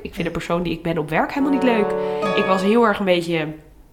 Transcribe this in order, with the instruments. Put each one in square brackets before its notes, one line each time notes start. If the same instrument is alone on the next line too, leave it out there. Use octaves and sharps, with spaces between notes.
[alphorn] D3 [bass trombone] F#3
[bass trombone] B2 [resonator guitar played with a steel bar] C#5 D#5